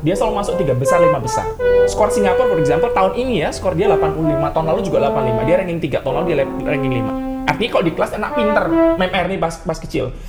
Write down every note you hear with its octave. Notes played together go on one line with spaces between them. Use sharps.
B2 F#3 B4
C5
C5
A4
B2 G3 B4
B4
C3 E3 G3
G4
E4
B2 G3
A3
A2 F#3 B3
C4
B2 F#3
D4
E4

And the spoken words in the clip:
Dia selalu masuk tiga besar, lima besar. Skor Singapura, for example, tahun ini ya, skor dia 85, tahun lalu juga 85. Dia ranking 3, tahun lalu dia ranking 5. Artinya kalau di kelas enak pinter, MR nih pas, pas kecil.